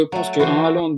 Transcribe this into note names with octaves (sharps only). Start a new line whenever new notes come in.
F#3 A3
E3 F#4 C5